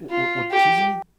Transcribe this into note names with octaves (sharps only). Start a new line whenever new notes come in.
F4
G4